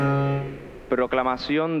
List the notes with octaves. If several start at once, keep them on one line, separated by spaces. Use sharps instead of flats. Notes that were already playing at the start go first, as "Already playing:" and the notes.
Already playing: C#3